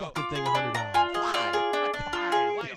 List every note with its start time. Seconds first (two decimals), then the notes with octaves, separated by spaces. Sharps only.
0.16 F4 D6
0.35 G#4
0.46 B5
0.55 D4
0.74 D4 A#5
0.94 F4 G#5
1.14 G#4 D#5
1.34 F4 D5
1.53 G#4
1.73 D4
1.94 D4
2.13 F4
2.32 G#4